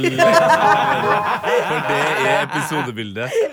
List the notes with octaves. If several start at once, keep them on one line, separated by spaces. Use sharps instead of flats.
C5 E5 C6
G#4 D#5 G#5 C6
G#4 D#5 G#5 C6
C5 D#5 G#5
C5 D#5 G#5
A4 D#5 G#5